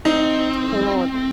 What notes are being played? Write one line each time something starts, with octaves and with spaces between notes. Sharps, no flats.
C4 D#4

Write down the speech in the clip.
Вот.